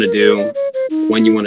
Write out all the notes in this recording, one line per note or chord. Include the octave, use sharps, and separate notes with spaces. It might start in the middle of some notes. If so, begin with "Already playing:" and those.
A#4
A#4
D5
C#5
C5
D#4
E4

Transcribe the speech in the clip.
to do when you want